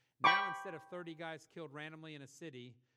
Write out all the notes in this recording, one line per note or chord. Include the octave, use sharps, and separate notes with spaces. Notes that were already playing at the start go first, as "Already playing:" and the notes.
G5 B5 C#6 D6